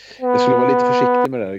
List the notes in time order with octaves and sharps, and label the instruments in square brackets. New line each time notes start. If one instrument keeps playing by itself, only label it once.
[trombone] B3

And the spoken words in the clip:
jag skulle vara lite försiktig med det här.